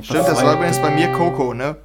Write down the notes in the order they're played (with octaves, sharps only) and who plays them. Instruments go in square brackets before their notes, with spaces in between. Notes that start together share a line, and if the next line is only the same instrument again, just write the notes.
[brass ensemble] C3 G4 [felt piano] C#5 F5